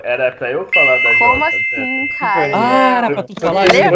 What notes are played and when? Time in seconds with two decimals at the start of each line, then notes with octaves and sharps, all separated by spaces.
0.73 C7 E7 F#7